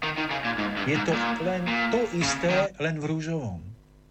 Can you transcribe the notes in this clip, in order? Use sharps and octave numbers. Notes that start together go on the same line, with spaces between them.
D#3
D#3
C#3
A#2
G#2
G2
G#2
A#2
A#2
C#3
D#3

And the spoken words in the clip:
je to len to isté, len v rúžovom.